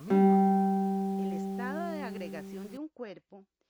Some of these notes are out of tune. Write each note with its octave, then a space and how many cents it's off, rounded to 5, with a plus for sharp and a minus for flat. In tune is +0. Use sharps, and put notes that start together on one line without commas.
G3 -15